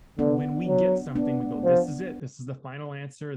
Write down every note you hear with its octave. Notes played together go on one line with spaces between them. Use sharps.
D3 B3 D4
F#3
B3 D4
F3